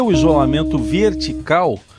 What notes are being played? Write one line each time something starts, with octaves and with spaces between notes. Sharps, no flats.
C2 D#4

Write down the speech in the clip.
o isolamento vertical,